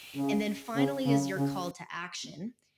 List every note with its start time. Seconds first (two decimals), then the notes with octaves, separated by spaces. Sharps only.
0.14 C#3
0.75 C#3
1.05 C#3
1.35 C#3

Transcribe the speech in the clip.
And then finally is your call to action